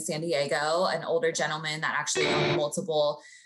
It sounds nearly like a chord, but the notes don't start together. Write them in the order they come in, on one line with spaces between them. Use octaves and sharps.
F#4 A4 D4 F4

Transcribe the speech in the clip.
San Diego, an older gentleman that actually owned multiple